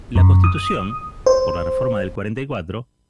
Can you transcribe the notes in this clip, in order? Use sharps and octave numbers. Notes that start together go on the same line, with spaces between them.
F#2
D#6
C5